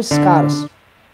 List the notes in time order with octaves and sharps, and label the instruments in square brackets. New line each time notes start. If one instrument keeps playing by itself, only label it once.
[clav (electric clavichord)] D3 [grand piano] D4